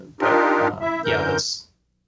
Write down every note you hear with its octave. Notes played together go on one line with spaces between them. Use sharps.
D4 D#4 F4 G4 A#4
E4 E5
F#2 D3 E3 A#4 G6